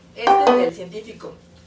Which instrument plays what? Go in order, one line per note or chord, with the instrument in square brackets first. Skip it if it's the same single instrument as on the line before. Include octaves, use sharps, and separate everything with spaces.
[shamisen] G4
B3